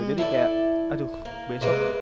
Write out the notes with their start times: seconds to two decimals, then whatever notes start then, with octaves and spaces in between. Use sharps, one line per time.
0.18 E4 A4 B4 D5
1.25 A#3
1.61 C3 G#3 A#3 B4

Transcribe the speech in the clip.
Hmm. Jadi kayak aduh besok